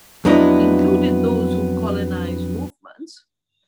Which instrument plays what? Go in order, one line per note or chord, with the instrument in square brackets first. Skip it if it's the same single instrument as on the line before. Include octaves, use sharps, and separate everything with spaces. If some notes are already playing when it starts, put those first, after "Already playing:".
[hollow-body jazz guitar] F2 F#3 B3 D4 E4 D#5